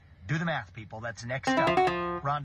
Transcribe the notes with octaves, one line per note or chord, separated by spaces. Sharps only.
C4
E4
F3
F#4
F3